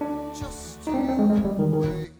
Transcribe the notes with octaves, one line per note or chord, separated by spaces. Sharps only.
D4
D#4
C4
D4
C4
G#3
G#3
G3
D#3
D#3